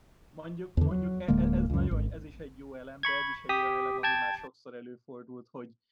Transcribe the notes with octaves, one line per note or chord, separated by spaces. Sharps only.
E2 D3
F#3
D1 D3 G#3 A#3
C#2 F#2
G#1
B5 C#6 G#6
G4 D#6 B6
G5 A5 G#6